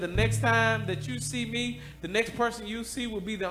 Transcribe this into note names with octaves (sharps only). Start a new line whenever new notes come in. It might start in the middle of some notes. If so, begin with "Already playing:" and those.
A2 D3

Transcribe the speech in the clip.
the next time that you see me, the next person you see will be the